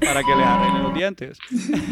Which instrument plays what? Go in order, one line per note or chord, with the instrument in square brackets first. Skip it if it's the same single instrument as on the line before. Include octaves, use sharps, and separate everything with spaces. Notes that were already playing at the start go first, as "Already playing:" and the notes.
[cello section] F3 G3 C#4 [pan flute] B5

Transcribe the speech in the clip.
para que les arregle los dientes.